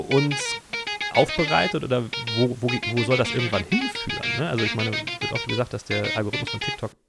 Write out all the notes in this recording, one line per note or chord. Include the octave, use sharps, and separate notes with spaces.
B4
A#4
G#4
B4
A#4
A#4
G#4
G#4
B3
D#4
D4
G#4
A#4
A#4
G#4
F4
D4
B3
A#3
F3
G#3
F#4
G#4
A#4
G#4
A#3
G#3
A#3
B3
D#4
F4
G#4
A#4
B4
F4
D#4
D4
A#4
G#4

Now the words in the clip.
uns aufbereitet oder wo, wo, wo soll das irgendwann hinführen? Ne? Also ich meine, wird oft gesagt, dass der Algorithmus von TikTok